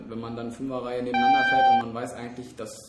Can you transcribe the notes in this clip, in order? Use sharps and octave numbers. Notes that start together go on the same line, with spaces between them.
G5